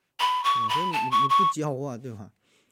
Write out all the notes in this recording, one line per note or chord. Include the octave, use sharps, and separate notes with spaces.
B5
C#6
B5
A5
C#6
C#6